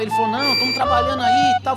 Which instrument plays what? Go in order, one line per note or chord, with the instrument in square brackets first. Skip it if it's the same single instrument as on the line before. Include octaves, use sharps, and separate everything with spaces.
[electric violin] A5
D7
D5
F#5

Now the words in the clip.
Ele falou, não, estamos trabalhando aí e tal.